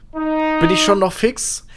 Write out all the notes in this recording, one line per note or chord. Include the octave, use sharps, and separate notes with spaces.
D#4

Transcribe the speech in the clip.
bin ich schon noch fix.